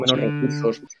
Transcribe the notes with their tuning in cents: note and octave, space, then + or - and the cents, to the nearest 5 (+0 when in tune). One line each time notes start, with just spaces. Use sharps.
D3 +0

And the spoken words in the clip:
menos recursos